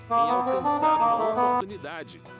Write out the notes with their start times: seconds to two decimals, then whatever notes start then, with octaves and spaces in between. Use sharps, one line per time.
0.11 A#3
0.28 B3
0.46 C4
0.64 D4
0.82 D#4
1.00 A#3
1.19 A3
1.36 B3